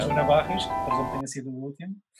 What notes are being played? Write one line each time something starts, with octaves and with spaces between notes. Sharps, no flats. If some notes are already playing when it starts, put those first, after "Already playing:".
Already playing: E2 D3 A3 B4 D5
A5
E5 G5
F#5 A5
G5 B5
A5 C6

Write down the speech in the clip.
Joana Barrios, que por exemplo tenha sido o último.